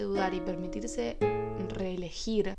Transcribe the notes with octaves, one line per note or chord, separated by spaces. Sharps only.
D#4 F4 C#5
A2 G#4 A4 G#5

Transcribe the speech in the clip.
dudar y permitirse reelegir